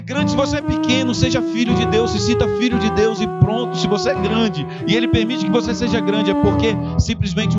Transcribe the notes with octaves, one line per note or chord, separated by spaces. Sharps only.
D4
D#4
E4
F#4
G#4
G4
F#4
E4
D#4
D4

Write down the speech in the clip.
grande, se você é pequeno, seja filho de Deus, se sinta filho de Deus e pronto. Se você é grande e Ele permite que você seja grande, é porque simplesmente